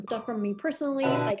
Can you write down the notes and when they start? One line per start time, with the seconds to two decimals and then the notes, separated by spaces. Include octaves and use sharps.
0.08 D6
1.02 B2 D3 E4 B4 F#5 A5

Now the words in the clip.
stuff from me personally, like